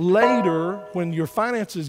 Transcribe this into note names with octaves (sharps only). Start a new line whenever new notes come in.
G#4 B4 D#5 F#5 B5